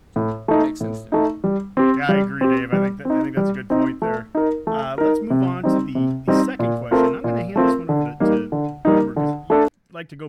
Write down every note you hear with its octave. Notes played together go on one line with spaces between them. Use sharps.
A2
A3 D#4
A2
A3 D#4
G3
C4 G4
G3
C4 G4
G3
C4 D#4
G3
C4 D#4
A3
D#4 A#4
A3
D#4 A#4
C3
G3 C4 D#4
C3
G3 C4 D#4
A#2
A3 C4 F4 A#4
A#2
A3 C4 F4 A#4
D3
G3 A#3 D#4
D3
G3 A#3 D#4
D3
A3 D4 A4